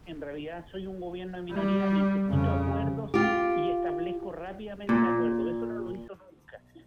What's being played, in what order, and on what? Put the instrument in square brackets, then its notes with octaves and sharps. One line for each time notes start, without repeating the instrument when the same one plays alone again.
[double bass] G3
F2 C#3
[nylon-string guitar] F4 G4
[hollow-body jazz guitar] A#2